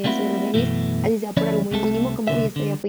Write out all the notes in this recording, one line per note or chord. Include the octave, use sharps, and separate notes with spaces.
G3 A3 A#3 C4 E4 F#4
F#2 B2 E3 A3
D2 F3 C#4 E4 C#5 D5
C2 C3 A3 A4
C2 D3 E5
D3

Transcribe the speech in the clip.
y estoy re feliz, así sea por algo muy mínimo, como, uy, este día fue